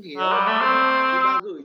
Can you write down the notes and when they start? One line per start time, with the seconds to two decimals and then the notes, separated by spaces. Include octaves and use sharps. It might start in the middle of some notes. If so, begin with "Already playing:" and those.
0.18 F#3
0.33 G3
0.47 A3
0.61 C4